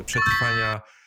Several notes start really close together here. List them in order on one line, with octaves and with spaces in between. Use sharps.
A6 C#6 E6 G6 B6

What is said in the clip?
przetrwania